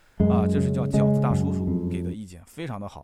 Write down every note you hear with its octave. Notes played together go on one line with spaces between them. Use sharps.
F#2 G#3
C#3
C#3 G#3
F#2
F2